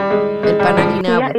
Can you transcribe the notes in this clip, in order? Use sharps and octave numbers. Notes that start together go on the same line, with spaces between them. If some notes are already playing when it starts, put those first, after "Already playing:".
Already playing: G3
G#3
G#3
G3
F3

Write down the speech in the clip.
El pana Chía Linabo.